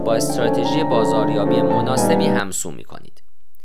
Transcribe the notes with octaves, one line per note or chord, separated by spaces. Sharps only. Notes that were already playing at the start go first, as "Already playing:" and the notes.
Already playing: D3 F3 A3 C#4 D#5
D3 E5
G5
F3 A3 C#4
G#5
D3 A#5
F3 A3 C#4 A#5
D3
F3 A3 C#4
A#2 A5
G3 B3 D#4 G#5
A#2